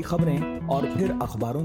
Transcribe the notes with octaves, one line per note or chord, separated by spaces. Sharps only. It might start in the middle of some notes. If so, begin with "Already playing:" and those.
E3
B3 E4 B4 E5
E3
B3 E4 B4 E5
B3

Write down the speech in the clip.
खबरें और फिर अखबारों